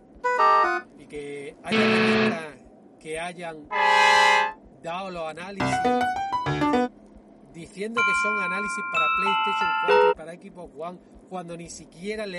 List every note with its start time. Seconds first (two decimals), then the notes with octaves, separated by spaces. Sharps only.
0.24 B4
0.39 G4 A4 D#5 A#5
0.63 F4 F#5 D#6
1.72 B2 A3
3.73 G3 G#4 C5 G#5 A5 B5
5.60 C2
5.72 F#5
5.85 B3
6.01 F#5
6.16 G5
6.33 B5
6.46 D2
6.61 D4
6.73 B3
7.97 C6 F6 D7
8.95 E6 E7
9.26 A5 C7 F#7
9.61 A5 F6
9.88 G#4 B4 A#5